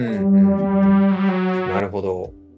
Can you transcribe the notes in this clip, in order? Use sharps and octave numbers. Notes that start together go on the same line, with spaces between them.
A3
G3
F#3
G3
F#3